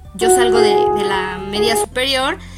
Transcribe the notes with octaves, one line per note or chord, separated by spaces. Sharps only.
F#4
G#4
G#4